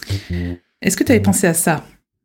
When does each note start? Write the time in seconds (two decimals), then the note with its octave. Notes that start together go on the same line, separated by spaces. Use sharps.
0.10 G2
0.30 F2
1.07 G2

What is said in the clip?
Est-ce que tu avais pensé à ça?